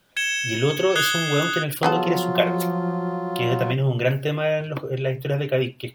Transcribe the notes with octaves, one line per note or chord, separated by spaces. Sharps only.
G#6 C#7 E7 G7
D#6 F#6 G#6 C7 G7
F3 F#3 B3 F4 G#4 A4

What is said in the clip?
y el otro es un weón que en el fondo quiere su cargo. Que también es un gran tema en, los- en las historias de Cádiz, que es